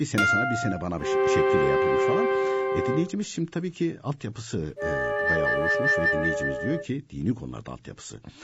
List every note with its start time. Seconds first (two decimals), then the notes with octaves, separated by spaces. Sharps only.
0.18 F5
1.02 G4 C5
4.76 G#4 D5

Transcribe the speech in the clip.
Bir sene sana bir sene bana bir şekliyle yapılmış falan. E, dinleyicimiz şimdi tabii ki altyapısı e, bayağı oluşmuş ve dinleyicimiz diyor ki dini konularda altyapısı